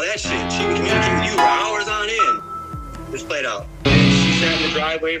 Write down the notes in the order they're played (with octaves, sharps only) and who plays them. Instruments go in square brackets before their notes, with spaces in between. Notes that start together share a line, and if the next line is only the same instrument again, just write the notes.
[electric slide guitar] F2
[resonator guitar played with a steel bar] G#4
B2 F3 A3
[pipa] F4 G#4 B5
[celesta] E6
[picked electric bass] B1 C#3 [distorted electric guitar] E3 F3